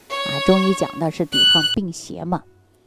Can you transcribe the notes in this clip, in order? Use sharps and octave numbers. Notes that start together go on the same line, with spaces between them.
C#5
F#6